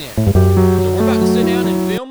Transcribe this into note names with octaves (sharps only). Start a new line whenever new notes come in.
A2
G2
F#2 G4
F#3
F#3
A3
F#3
E4
F#3